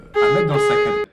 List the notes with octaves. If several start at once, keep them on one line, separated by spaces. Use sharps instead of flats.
G#4
G#4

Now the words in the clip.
à mettre dans le sac à dos.